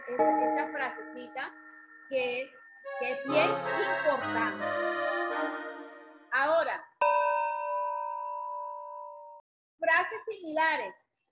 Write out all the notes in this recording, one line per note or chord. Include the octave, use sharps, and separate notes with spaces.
D#4 A#4 D#5 G#5
C#5
C#3 F3 C4 C#4 A4 D#6
C5 C#5 E5 A#5
G#2 E5 D#6 F#6
F4 D5 D#5
D4 D#4 A#4 D#5
D5 A#5 B5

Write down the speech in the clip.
esa frasecita que es, que es bien importante. Ahora, frases similares.